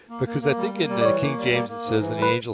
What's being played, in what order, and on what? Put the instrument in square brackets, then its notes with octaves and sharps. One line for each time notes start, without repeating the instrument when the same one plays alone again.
[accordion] A#3
A#3
A#3
G3
A#3
G3
[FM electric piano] D5
[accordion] E3 [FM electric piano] C#5
[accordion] A#3
G3
A#3
A#3
G#2
E3
G3
[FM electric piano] B4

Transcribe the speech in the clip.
because I think in the King James it says, "And the angel